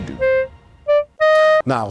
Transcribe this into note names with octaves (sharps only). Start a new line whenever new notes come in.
C5
D5
D#5